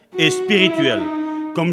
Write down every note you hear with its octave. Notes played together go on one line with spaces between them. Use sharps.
F#4
E4
D#4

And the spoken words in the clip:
et spirituel. Comme